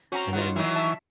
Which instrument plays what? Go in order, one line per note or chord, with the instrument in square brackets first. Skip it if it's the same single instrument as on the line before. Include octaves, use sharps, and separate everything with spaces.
[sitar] C4 C#4 [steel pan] F#4 A#5
[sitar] D#3 [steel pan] F4 F#5
[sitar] D#3 F#3 [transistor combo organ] E3
[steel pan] E5 A5